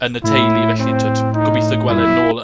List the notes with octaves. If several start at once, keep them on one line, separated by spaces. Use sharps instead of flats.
A2 E4
C4
D#4
G2 E4
F#2